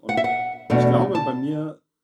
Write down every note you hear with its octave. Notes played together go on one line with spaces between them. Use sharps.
F#5
E5
F#5
E2 B2 A3 D4
A5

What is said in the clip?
Und ich glaube, bei mir